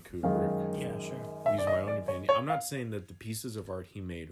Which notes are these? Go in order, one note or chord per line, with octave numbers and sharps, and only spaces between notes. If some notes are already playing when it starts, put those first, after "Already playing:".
F#2 D#3 G#3 F5
E5
D5
D#5
D5
C#5
C#5
F5